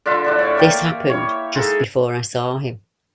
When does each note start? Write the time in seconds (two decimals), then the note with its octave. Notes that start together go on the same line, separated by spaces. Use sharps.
0.06 D3 D4 F4 E5
0.24 A2 D4 A4
0.39 C#5 D5
0.57 A#3 G5
1.10 E4 C#5
1.55 G#3 D#4 G#4 A4